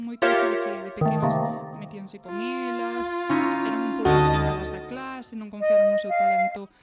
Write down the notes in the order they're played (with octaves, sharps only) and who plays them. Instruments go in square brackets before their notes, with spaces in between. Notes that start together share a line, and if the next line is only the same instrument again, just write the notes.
[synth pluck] F4 G4 A#4 C#5 E5 F5
D#3 A3
C3 D#3 A3 A#3
[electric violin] F4
[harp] C#4 D#4 E4
[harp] D2 [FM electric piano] F#4 [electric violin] D#5 A5
[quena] D#5
F5